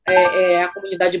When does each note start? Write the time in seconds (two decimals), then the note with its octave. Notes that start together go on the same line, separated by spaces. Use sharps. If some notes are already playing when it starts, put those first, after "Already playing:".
0.08 G6
0.16 A5
0.25 D6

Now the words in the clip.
é, é, a comunidade